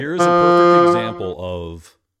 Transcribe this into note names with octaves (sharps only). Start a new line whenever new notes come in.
F3